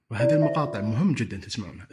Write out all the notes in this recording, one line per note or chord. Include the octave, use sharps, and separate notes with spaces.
E4 D5
A4 C5 E5
F4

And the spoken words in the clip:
وهذه المقاطع مهم جدا تسمعونها.